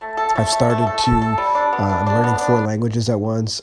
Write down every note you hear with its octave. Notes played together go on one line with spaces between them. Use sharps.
A3
A4
A3
A3
A3
A4
A4
A4
G3
D4
B3
D4
D4
B3
D4